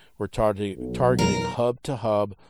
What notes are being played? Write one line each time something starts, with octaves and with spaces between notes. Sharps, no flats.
B1
A#4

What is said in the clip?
We're tar- targeting hub to hub